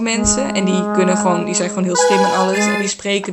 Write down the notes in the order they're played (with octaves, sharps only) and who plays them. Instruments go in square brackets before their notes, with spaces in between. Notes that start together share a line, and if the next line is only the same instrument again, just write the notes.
[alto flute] G#3
[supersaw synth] B4 G#5
[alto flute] G#3 [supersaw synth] A6 C7 D#7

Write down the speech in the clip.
mensen. En die, kunnen gewoon, die zijn gewoon heel slim en alles. En die spreken